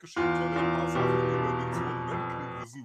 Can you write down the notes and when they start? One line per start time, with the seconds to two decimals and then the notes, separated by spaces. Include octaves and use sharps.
0.16 E2 F4
0.56 E2 F4
0.95 B2 G4
1.34 B2
1.73 F2
2.11 F2